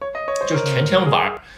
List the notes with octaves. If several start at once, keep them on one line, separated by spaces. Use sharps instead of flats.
C#5
D#5
C#5
C5
A#4
G#4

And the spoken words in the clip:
就是天天玩。